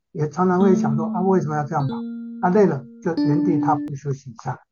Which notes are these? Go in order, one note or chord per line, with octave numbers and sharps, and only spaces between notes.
A3
C4
A#3
D4